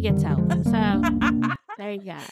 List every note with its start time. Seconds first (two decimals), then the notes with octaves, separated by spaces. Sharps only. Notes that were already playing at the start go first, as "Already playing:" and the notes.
Already playing: F2
0.10 D3 D#3 G3
0.30 G3
0.37 F3 G#3
0.52 F1
0.66 G3 A#3
0.93 C2 A#3 D4
1.21 A#3 D4
1.35 C3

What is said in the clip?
gets help. So there you go.